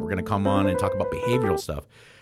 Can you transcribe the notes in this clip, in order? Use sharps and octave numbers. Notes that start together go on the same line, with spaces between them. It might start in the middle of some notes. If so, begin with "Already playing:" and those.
Already playing: A3
C4
D4
C5
B4
C5
B4
B4
A4
G4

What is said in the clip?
were going to come on and talk about behavioral stuff.